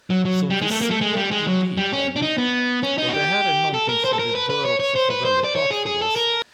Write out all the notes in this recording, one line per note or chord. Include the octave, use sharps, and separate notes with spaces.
F#3
F#3
G3
G#3
A3
A#3
A3
G#3
G3
G#3
F#3
G3
C#4
D4
D#4
B3
C#4
D#4
F#4
G4
A4
A#4
C5
A4
A#4
B4
B4
C#5
C#5
C5
B4
C5
D5
C#5
G#4
G#4
A4
A#4